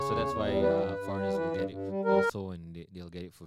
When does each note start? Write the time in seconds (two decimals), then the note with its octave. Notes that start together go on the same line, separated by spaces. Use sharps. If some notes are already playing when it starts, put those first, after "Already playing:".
Already playing: C#3 C#5
0.08 E2
0.26 E2
0.44 G3
0.62 E3 B4
0.79 G2
0.98 G2
1.16 G3
1.33 E3
1.51 G2
1.70 G2
1.87 G3
2.05 G3 A#4